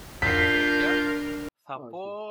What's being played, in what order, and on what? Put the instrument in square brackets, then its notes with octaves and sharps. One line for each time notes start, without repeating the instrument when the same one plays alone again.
[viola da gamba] D4 A#4 [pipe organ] F4 G6 [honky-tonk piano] B6 C7